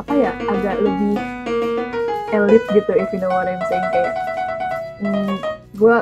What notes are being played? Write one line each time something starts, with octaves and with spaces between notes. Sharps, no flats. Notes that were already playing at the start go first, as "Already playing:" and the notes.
A#3
B3
A#3
B3
A#3
C#4
B3
A#3
A#3
B3
A#4
G#4
A#4
B4
D#5
E5
F#5
E5
F#5
E5
F#5
E5
F#5
E5
F#5
E5
F#5
E5
E5
D#5
C#5
D#5